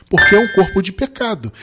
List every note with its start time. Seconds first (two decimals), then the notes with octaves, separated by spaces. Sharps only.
0.18 A6
0.22 G6
0.26 C7